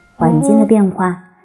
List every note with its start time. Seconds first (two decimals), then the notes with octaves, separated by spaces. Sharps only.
0.20 A#3
0.41 C#4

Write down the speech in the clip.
环境的变化，